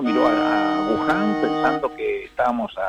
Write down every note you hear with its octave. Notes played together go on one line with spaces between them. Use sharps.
D#3 D#5 F#5